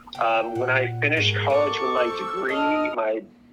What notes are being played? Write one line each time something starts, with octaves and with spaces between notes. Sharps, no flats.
D3 G5
A#2 F#5
G#2 F#4 G#4 A#4
F#4 A4 D#5 C#6 D6
C4 E6
A#2 D#5 A5 D#6 F6